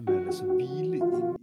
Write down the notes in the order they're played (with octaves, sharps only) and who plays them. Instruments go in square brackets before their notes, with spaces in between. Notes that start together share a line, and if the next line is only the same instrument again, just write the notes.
[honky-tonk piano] F#4
F#4
F#4
F4
F#4